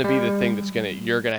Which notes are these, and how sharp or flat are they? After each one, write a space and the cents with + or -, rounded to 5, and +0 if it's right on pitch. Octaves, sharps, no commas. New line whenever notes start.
G3 +40
G3 -45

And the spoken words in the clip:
to be the thing that's going to you're going